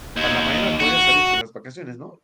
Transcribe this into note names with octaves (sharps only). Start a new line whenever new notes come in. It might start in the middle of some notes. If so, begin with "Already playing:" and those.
D#2
F#4